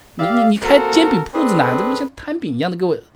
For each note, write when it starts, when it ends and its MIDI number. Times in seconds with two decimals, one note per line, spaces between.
0.19 0.46 67
0.19 0.46 74
0.19 0.46 76
0.19 0.46 77
0.63 1.22 58
0.63 1.22 60
0.63 1.22 66
0.63 1.22 69
0.63 1.22 70
1.33 2.04 60
1.33 2.04 62
1.33 2.04 68
1.33 2.04 69
1.33 2.04 71